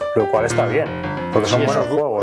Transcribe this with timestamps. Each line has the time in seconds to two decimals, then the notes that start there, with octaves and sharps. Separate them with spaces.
0.01 D5
0.20 G4
0.36 D#1
0.50 A#2
0.69 G#2
0.86 F1
1.03 G1
1.17 F2
1.33 G#2
1.50 A#2
1.67 G#3
1.81 D4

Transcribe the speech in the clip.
lo cual está bien, porque son Sí, buenos esos- juegos.